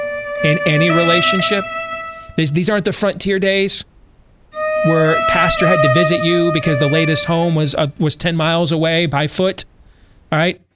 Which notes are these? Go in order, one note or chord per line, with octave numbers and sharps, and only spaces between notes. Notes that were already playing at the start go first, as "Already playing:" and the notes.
Already playing: D5
D5
E5
E5
D#5
E5
D#5
D#5
D5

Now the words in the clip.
in any relationship. These, these aren't the frontier days where pastor had to visit you because the latest home was uh, was 10 miles away by foot. All right?